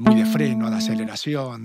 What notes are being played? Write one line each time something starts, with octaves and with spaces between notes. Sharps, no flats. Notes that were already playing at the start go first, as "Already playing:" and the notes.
A3